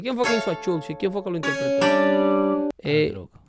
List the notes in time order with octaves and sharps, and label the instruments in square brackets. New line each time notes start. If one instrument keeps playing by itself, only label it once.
[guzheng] A4 C#5 F5
[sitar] C#4 C#5
[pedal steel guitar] G3 D5 [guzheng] D4 G4